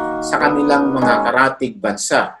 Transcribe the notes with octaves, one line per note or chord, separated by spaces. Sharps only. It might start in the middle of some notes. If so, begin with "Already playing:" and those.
Already playing: D#3 A#3 F#4
B3
D#3 G#3 C#4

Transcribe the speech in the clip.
sa kanilang mga karatig bansa.